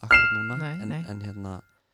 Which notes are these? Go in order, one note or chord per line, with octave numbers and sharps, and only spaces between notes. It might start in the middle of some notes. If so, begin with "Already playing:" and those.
F6 C7 E7